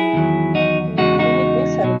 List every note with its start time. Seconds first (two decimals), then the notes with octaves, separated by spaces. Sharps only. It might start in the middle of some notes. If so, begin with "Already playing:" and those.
Already playing: E4 G#4
0.13 E2 D#3 F#3
0.55 D#4 F#4
0.98 E2 C#3 G#3 D#4 F#4
1.19 D#4 F#4
1.84 B2 F#3